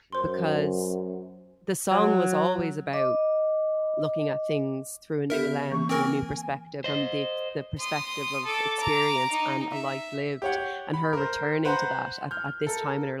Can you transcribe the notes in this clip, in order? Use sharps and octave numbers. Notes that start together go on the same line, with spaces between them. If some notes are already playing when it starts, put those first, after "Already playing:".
F#2 C5 C6
F#3
D#5 D6
D3 B3 G4 A#4 E5
E3 A#3 C#6
C4 A#4 G#5 D6 A#6
C5 D#5
C6 D#6
A4 D6
A#5 D6
D#4
E5
G4 C#5 F#5
B5
A#4 C5
B4 C5 F#5 A#5 F#6
F6 G6
A4 A#4